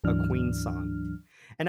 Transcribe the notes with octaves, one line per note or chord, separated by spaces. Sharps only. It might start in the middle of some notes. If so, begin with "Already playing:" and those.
D2 G#2 E3 F#3 D4 F6